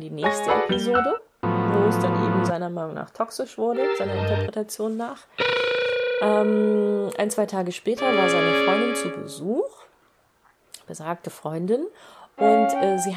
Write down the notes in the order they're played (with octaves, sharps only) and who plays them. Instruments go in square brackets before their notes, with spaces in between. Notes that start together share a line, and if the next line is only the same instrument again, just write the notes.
[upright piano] G#3 C#5 G#5 C#6 A#6
F#4 G#4 A4 B4 D5 F#5
G3 G7
F#5 E6 F#6
[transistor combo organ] A2 F3 F#3 B3
[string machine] G4 A#4 E6 A6 C7
G2 A#4 D#5 A5 G6
[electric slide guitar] A#4 B4
[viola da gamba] C#4 G#4 D5
[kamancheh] C#4 F5
G5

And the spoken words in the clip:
die nächste Episode, wo es dann eben seiner Meinung nach toxisch wurde, seiner Interpretation nach. Ähm, ein, zwei Tage später war seine Freundin zu Besuch, besagte Freundin, und äh, sie